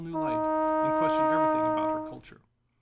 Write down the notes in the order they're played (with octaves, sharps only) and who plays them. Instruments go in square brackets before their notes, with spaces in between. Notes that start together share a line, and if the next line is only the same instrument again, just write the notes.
[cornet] D#4